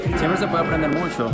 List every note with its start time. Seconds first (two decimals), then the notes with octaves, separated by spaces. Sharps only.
0.13 C#2 C#3 E3 G3 C4 F5 F#5
0.61 D3 F#3 B3 E4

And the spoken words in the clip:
Siempre se puede aprender mucho.